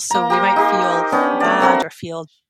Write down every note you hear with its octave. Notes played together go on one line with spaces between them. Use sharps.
A#3 A#5
G4 A#4 C5
D#4 G4
B3 C#4 D4
A3 D5
A3 C4 F#4 A#4